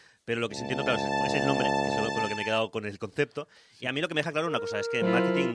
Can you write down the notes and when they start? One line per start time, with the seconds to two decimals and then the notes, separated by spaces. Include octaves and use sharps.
0.49 C#2 A5
4.45 A#4
5.02 F3 F#3 E4 F4